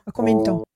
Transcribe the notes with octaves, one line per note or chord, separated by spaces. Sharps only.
A2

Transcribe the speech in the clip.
À combien de temps